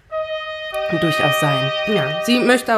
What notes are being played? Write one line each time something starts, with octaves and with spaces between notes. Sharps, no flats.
D#5
G4 D#5